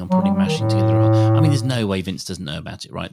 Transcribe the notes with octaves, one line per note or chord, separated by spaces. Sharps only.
F#3
G3
G3
D#3
A2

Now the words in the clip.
I'm probably mashing together a whole. I mean, there's no way Vince doesn't know about it, right?